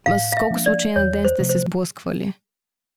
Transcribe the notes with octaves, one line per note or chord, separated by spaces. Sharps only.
A2 F5
F5
E5
F3 A#3 D4
D5
E2 C#5
C5
C3 F3 A3
C5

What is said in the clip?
С колко случаи на ден сте се сблъсквали?